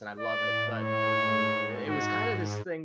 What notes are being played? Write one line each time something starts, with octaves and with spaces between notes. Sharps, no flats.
A2 D5
G#2 C#5
G#2
G#2 F#4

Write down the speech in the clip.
and i love it but it it was kind of this thing